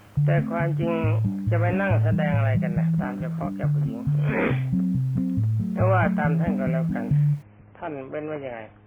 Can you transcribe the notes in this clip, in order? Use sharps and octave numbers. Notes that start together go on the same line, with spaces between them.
D3
A3 C4
D3
A3 C4
A2
G3 D4
A2
G3 D4
A2
E3 G3
A2
E3 G3
E3
G3
D4
E3
G3 D4
D3
A3 C4
D3
A3 C4
C3
F#3 C4
C3
F#3 C4
A2
F#3 A3
A2
F#3 A3
E3
G3 B3 D4
E3
G3 B3 D4
D3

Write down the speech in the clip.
แต่ความจริงจะไปนั่งแสดงอะไรกันนะตามเฉพาะแก่ผู้หญิงเพราะว่าตามท่านก็แล้วกันท่านเว้นไว้ยังไง